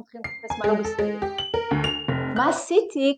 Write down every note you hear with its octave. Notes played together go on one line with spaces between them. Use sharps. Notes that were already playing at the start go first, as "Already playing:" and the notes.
C7
G#5
G#3
A4
G#3
G4
F#7
A#4
D2
F7
F1
F#6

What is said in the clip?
מתחילים לחפש מה לא בסדר. מה עשיתי